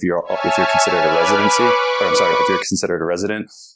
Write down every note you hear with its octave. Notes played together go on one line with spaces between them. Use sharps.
C#5 E5 G#5 A5 F6
B4 G#5 B5 D6 F6
B4 B5 C#6 D6